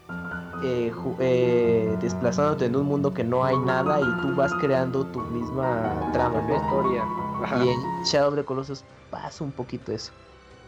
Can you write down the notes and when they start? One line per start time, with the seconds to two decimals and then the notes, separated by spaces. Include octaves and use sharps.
0.09 F2 F6
0.24 F6
0.31 F2 F#6
0.53 F2 D#6
0.75 F3
0.97 F2
1.20 F3
1.42 F3
1.63 F#2
1.86 F#2
2.08 F#2
2.30 F#2
2.53 C#3
2.75 F#2
2.97 F#2
3.19 F#2
3.35 B5
3.42 C#3
3.52 C#6
3.63 F#3
3.69 F6
3.86 F3 D#6
4.02 F6
4.08 F3
4.19 F6
4.29 F3
4.43 F6
4.52 F3 D#6
4.74 F2
4.96 F2
5.18 D#2 C#6
5.41 D#2 B5
5.62 F#3 A#5
5.85 D#2 F#5
6.01 G#5
6.07 D#2
6.18 A#5
6.29 D#2
6.35 G#5
6.51 C#2 A#5
6.62 A#5
6.68 B5
6.73 F3
6.79 B5
6.84 C#6
6.95 F3
7.01 B5
7.17 C#2 B5
7.34 C#6
7.40 F3
7.51 C#6
7.61 C#3 B5
7.67 A#5
7.83 F3 A#5